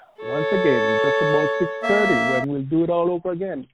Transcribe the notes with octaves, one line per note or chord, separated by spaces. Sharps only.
A4 C#5
A#3 E5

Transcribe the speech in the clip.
once again, just about six thirty, when we'll do it all over again.